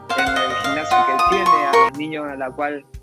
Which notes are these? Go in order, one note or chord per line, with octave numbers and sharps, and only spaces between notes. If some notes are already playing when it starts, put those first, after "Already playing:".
C5 F5
F#5
F5
D#5
D#5
F5
F4 F#5
D#6
F4
C#6
A#4 C#6